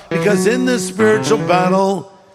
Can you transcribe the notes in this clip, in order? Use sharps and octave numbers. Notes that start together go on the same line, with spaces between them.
E3
F#3
F#3
A2
C3
D3
E3
E3
F#3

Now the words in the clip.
Because in this spiritual battle,